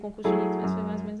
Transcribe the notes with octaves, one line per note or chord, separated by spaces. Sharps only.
F#3 A3 E4 G#4
F#2